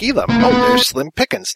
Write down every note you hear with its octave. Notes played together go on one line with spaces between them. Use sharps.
A#3
B3
B3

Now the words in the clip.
Elam. Oh, there's Slim Pickens.